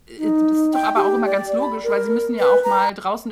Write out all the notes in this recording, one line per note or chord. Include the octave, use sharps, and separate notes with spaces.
D#4
G5
G4
D5
B5
A#4
B4
A#5